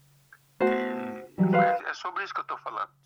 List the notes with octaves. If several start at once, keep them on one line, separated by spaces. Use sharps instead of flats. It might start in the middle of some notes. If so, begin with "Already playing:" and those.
A3 B3 F#4 C5 A5
E3 F#3 G3
B4 C5 F5